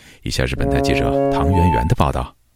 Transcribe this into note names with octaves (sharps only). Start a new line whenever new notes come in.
C#3
C#5
A5